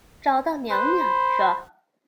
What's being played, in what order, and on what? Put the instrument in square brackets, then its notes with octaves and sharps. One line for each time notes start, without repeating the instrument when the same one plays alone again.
[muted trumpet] B4 [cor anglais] C5
[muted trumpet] B5